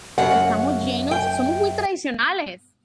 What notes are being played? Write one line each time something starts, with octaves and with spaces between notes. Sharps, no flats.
F#2 C#3 F#5
G5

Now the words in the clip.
estamos llenos, somos muy tradicionales.